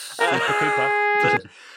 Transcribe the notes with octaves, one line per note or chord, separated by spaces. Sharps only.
A#4
G#4
A#4
G#4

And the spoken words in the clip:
Uh, Cooper. but